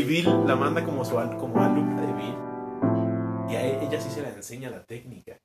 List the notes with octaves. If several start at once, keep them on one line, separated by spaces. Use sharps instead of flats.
A2 F3 B3 E4 G4
B2 G3 D4 G4 D5
A2 F3 C4